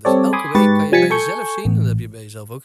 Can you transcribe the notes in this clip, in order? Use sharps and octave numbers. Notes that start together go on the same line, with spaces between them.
G3 C4 A4 C#5 D5
G#5 B5 C6 D6 D#6
G#2 G4 B4 C#6 A6
F3 G3 G#5 A6 B6 C#7
A4 G#5 C#6 G6
A1